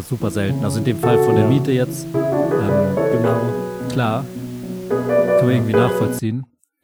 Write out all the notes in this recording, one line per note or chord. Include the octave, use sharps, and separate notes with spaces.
E3
C#3
E3
C#3 F#4 A4
E3
C#3
E3
C#3 E4 G#4
D4 F#4
E3
G#4 B4
C#3 B4 D5
E3 A4 C#5
B2 G#4 B4
F#3
B2
F#3
B2
F#3
B2 G#4 B4
B4 D5
F#3
B4 D5
B2
F#3 G#4 B4
B2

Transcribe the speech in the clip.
super selten. Also in dem Fall von der Ja. Miete jetzt, ähm, Genau. klar, kann man Ja. irgendwie nachvollziehen.